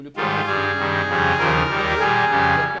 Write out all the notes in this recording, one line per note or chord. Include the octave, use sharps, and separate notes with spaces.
G#2 D#3 G3 F4
G2 G3 G#4
G2 D#3 G3
F2 C#3 G3
D#2 C#3 F3 A#4
D#2 D#3 G3
A#2 G3 G#4
F2 C#3 G3